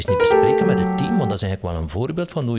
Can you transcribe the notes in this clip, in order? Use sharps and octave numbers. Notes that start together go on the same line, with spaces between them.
B4
A#4
A3 G4 A4
F#3